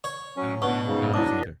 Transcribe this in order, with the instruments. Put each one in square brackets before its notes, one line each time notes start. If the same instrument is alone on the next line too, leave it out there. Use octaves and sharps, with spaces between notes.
[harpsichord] C#5
[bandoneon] F#3 C#4
[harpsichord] B2 [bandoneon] D4 [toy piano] C#6
[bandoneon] G#2 C#3
[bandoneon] F#3 D4 D#5 [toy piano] E4 D6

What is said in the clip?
And I don't think anybody Uh, does in either.